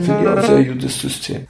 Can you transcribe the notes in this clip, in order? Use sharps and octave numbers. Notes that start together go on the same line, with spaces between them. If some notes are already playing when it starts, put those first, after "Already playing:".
G#3
G3
G3
A#3
G#3